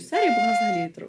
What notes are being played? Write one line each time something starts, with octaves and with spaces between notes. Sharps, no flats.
F5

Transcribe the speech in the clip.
серію, бо вона взагалі